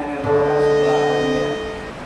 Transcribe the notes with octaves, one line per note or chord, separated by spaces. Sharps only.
D3 D#5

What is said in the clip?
هنا الربكاء شكرا العالمين